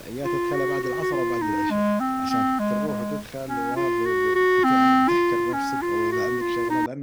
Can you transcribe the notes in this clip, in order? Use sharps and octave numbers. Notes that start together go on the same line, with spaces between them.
F4
F#4
F#4
F#4
F4
D#4
G#3
C4
C4
G#3
G#3
C#4
F4
F#4
F#4
C4
F4
C#4
F4
F#4
F4
D#4